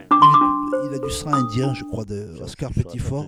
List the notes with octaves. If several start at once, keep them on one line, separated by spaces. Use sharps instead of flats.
D4 D6
C6
D6
D4
C5
A4
D4 D#6
D4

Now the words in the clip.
il, est de- il a du sang indien, je crois, de Oscar Petitfort.